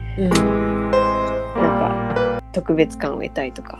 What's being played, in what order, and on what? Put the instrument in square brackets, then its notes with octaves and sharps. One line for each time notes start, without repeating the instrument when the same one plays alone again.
[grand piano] C3 E3 G#3
C5
A#2 G3 A#3
B4